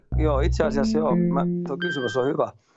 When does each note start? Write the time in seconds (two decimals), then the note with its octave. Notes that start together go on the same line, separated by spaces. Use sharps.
0.12 B1
0.63 A3
1.10 F3
1.82 G6